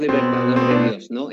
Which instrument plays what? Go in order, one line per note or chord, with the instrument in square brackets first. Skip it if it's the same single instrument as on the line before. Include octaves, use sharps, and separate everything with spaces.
[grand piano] B2 C4
B2
B2 C4
D4